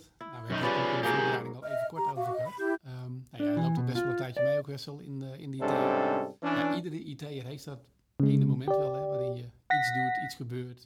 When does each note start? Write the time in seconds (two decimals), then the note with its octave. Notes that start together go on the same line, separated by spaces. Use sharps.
0.21 E4
0.50 F#2 D#3 D#4
0.62 F3 G3 C#4 G#4 B4 D5
1.03 G#2 F#3 A#3 G4 G#4 A#4
1.63 D#5 E5 F6
1.96 G4 A#5
2.15 F#4 E5 F5 D6
2.33 D#5
2.46 B5
2.59 E4 G4 G6
3.40 D4
3.57 E3
3.77 B2
3.95 F4
4.37 D5
5.61 G#2 C3 G3 C#4 D4 A4
6.43 E3 C#4 D4
8.20 C#3 G#3
8.68 G4 D5
9.70 F#5 A#6 B6